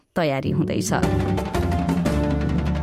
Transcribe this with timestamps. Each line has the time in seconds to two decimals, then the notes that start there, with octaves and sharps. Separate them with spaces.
0.45 G#2 F#3 A3
0.88 D2 G#2 E3 F#3
1.68 E2
2.41 D#1 F2 B2 E3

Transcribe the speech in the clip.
तयारी हुँदैछ।